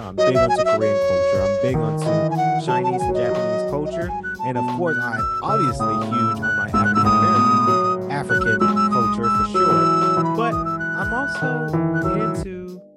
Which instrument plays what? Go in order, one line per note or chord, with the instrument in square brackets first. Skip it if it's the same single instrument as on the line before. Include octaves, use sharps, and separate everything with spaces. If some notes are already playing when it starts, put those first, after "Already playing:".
[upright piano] F#3 [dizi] D#5
[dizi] E5
G#5
D#5
E5
C#5
[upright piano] D#3
[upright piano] E3 [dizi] D#5
[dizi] G#5
F#5
[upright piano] F#3 [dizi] A5
[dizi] A5
F#5
G#5
[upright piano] F#3
[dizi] D#5
[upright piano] F#3
[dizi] D#5
E5
G#5
F#6
A5
[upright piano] B2 [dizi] A5
[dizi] F#6
F#6
E6
[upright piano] C#3 [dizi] E6
[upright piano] A2 [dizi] D#6
[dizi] E6
F#6
[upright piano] G#2 [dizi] E6
[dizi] F#6
[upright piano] G#2 [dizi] E6
[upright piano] A2 [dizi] D#6
[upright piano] B2
F#3
[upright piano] F#3 [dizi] F#6
[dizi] E6
F#6
[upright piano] G#3 [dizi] E6
[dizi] E6
D#6
E6
[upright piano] F#3 [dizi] E6
[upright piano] E3
F#3
E3
[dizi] B5
C#6
D#6
E6
F#6
[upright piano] D#3
E3
[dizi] F#6
[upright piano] F#3 [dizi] E6
[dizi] E6